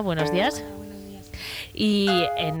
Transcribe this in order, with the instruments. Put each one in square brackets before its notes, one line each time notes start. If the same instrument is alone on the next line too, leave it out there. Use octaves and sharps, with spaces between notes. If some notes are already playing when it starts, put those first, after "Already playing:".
[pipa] D3
[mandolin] G#4 F5 F#6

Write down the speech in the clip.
Buenos días. Hola, buenos días. Y